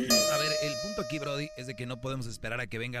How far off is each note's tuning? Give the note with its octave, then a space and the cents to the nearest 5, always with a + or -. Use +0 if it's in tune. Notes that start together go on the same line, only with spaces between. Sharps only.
D#5 -20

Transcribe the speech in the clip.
A ver, el punto aquí, Brody, es de que no podemos esperar a que venga